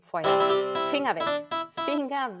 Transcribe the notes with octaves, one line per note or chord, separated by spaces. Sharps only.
C3 G3 C4 E4
E4
G4
E4
E4
D4
E4
E4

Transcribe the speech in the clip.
Feuer. Finger weg. Finger